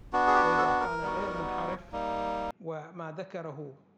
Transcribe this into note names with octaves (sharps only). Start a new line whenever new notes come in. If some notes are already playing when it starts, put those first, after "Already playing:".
B3 D4 F#4
G#4
G4
A4
A#4
G3 B3 D#4 F#4
G3 A#3 D#4